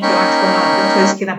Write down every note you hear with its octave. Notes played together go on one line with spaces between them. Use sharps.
A#3 C#4 D#4 G5 B5 C#6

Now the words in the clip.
que eu acho que é uma das coisas que na